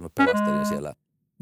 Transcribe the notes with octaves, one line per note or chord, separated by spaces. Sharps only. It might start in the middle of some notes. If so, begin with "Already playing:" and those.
C#4
B4
G#3